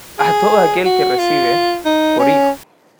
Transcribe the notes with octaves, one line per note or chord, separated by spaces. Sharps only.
G#4
F#4
F4
D#4
C#4